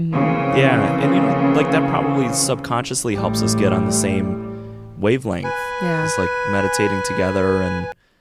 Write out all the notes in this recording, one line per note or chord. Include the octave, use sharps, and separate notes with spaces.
C#3 E3 F3 A#3 C4
A1 G3
B4 G#5